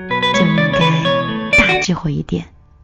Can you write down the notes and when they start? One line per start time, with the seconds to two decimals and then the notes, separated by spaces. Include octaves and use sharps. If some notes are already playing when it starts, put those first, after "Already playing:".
Already playing: F#3
0.10 B2 B4
0.23 B4
0.33 G#3 C#5
0.57 C#3 D5
0.73 C#5
0.81 E3 B4
1.04 B2 C#5
1.28 A3
1.52 D3 D5
1.69 F#4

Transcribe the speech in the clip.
就应该大智慧一点，